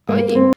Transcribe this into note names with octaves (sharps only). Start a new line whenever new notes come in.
A#3
C4